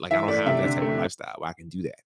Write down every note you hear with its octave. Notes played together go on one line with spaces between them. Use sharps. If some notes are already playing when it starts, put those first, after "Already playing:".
E3 E5
A3 D5
C3 E5
D3
A3